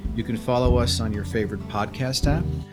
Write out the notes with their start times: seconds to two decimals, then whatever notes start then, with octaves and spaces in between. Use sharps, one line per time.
0.05 A3
0.65 F2 C#3
2.23 D#2 C3